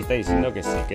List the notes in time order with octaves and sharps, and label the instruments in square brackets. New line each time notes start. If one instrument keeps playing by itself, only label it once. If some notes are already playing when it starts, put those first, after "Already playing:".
Already playing: [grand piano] G#4
[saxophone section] F2
D3 G3 B3 E4